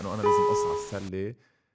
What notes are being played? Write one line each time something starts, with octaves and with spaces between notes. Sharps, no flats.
G#4 B5